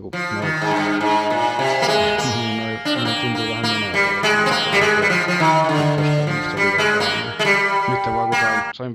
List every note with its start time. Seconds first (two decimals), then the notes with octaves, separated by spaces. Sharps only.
0.13 F3
0.42 D#3
0.62 G#2
0.71 G2
1.01 G#2
1.30 A#2
1.59 C3
1.82 A#3
1.88 G#3
2.18 A#3
2.85 D4
2.96 C4
3.05 A#3
3.35 A#3
3.63 A#3
3.94 G3
4.23 G#3
4.46 C4
4.51 A#3
4.72 G3
4.81 G#3
5.02 G3
5.10 F3
5.28 F3
5.40 D#3
5.64 D#3
5.69 D3
5.98 D3
6.27 F3
6.57 G3
6.78 G#3
7.00 A#3
7.39 G#3
7.45 G3
8.32 A#3